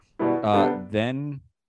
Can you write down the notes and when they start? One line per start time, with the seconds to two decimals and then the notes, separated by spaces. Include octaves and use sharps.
0.19 B2 G3 B3 E4
0.53 C3 G3 B3 D4 A4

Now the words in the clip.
Uh, then